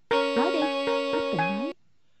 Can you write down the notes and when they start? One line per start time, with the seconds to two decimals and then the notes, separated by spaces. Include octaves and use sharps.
0.11 C#4 A#4
0.37 A#4
0.62 G#5
0.87 A#4
1.13 A#4
1.39 G#5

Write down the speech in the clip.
Nói đi. Quách tỉnh nói.